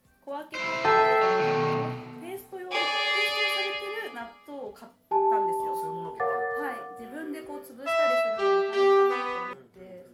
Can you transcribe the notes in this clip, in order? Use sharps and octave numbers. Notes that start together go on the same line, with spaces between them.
E4 C5
A4 D#5 E5 G5 C7
F#3
B2 D#3
G#4 D5
G4 G#5 A5
A#4 C#5 F5 F#5 D6 A6
E5
G4
G4
B3